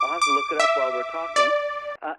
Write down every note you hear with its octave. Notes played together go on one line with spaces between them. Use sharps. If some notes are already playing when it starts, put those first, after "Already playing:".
Already playing: D6
D6
E5
D5